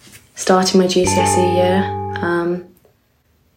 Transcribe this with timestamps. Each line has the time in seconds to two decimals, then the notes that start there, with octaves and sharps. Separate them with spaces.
1.04 G2 A5 D7
1.18 G4 A4 G#5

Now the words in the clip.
Starting my GCSE year. Um,